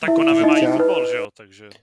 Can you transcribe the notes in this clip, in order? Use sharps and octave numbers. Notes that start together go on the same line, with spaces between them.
E4 E5
D#4 D#5
B4